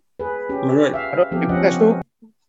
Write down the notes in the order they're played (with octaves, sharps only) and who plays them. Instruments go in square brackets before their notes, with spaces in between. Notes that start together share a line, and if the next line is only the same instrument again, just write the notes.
[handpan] G#4 B4
C#4 G4
E5 F5
F3 B3 C4 G4 A4
F3 C4 C#4 D#5 F#5